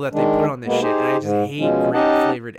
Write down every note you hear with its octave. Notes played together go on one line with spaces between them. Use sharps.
D#3 G#3 D4
B2 G#3 A#3 B3
D#4 G4 G#4 C5
G#2
B2 F3 G#3 C#4
C#4 D#4 G4 D#5 F#5 A5